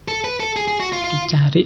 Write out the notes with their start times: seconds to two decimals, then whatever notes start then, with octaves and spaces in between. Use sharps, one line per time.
0.08 A4
0.24 B4
0.40 A4
0.56 G#4
0.68 G#4
0.80 F#4
0.92 F4
1.04 F4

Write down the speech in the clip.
Jadi cari